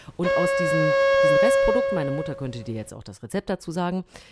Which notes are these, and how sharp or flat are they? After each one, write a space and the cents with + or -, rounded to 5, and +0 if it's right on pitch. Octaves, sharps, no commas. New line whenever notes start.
C#5 -20